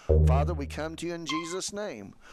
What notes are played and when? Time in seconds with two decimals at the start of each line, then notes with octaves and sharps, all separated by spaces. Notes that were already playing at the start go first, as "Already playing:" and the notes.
0.09 D#2
1.29 C6